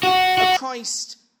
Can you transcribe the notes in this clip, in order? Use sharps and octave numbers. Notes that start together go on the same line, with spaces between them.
F#4
F#4